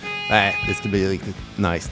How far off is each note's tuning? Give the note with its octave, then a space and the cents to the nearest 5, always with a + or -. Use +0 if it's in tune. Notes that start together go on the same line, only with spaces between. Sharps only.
G#4 -15